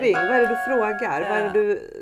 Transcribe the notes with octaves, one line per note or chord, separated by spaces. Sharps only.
C#5 F5 F#5